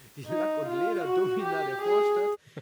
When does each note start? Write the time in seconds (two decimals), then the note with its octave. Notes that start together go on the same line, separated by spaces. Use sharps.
0.27 D#4
0.66 F4
1.04 F#4
1.42 G4
1.81 G#4